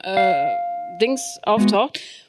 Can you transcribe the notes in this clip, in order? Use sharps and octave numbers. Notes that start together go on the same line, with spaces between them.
F5
G#3 B3 F#4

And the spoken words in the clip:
äh, Dings auftaucht,